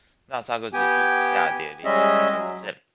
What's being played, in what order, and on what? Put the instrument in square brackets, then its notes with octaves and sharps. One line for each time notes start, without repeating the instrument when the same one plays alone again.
[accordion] B3 G4 G5 G#5
G3 G#3 C#4 G#4 D#5 E5
F#3